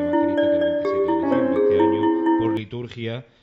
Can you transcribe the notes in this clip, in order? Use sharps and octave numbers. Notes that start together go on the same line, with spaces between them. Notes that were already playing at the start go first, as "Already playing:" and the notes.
Already playing: D4
E4
D5
D5
G4
E4
C#4
C4 C#5
G#4
E4
E4
E4